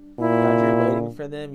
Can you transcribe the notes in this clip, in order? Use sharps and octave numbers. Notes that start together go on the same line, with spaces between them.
A#2 E4